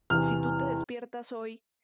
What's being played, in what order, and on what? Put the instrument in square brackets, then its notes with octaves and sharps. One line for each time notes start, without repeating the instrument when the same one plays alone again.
[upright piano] E2 C3 E3 F6